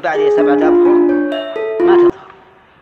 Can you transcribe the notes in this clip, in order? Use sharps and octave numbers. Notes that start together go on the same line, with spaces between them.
G#4
D4
F4
D4
C#5
E5
A4
F4